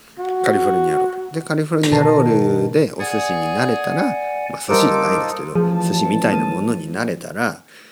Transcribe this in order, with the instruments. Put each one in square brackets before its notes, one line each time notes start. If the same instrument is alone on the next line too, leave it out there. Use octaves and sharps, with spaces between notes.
[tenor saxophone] F#4
[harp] B2 D#3 A#4 A5 C7 D#7
[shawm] G#4 [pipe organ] D5 F#5 G#5
[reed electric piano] G3 A#4 C5 [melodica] D#4 F4 A4 [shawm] D6
[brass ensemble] A1 A5 [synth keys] F3 [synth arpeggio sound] G#4
[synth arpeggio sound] G#3 A#3 D#7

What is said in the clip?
カリフォルニアロールでカリフォルニアロールでお寿司になれたらまあ寿司じゃないですけど寿司みたいなものになれたら